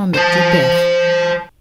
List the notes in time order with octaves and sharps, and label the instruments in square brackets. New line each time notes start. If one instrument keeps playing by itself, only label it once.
[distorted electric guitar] C5 A5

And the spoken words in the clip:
á milli ber.